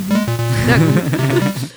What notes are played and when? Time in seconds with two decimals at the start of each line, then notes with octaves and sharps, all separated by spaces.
0.11 G3
0.15 G#3
0.28 A#2
0.39 A#2
1.19 C3
1.30 C3
1.42 G3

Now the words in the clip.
Mhm. Ja, gut.